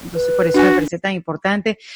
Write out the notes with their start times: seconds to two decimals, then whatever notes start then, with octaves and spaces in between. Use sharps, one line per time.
0.15 B4
0.54 D4 F#4 G#5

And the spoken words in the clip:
Entonces, por eso me parece tan importante.